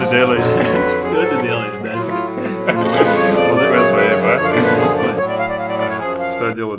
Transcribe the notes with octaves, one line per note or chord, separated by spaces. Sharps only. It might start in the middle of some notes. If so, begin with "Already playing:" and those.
Already playing: G#2 F3
F2 D3 F#3
C#5
B4
G#4
G#2 F#3 A4
A4
G#4
A2 F#3 F4
F4
F2 C#3 F3 F4
F#4
G#4
B4
C#5
D5
F#2 C#3 F#3 D5
C#5
B4
C#5
B4
F#2 D3 F3 C#5
F5
D5
B4
G#4
D5
A2 F#3 C#5
D5
F5
D5
F5
D5
D5
C#5
F#2 F3 G#4
F5